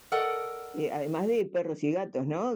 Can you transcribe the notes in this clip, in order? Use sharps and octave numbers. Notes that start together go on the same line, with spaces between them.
A4 A#4 D5 D#5 F#5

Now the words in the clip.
Eh, además de perros y gatos, ¿no?